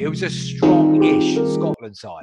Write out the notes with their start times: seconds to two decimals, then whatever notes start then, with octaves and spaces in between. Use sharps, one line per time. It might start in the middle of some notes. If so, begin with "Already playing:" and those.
Already playing: D2 C3 F3 G#3
0.62 D#3 G3 C4 D#4 F4 G#4
1.00 G4
1.36 A#4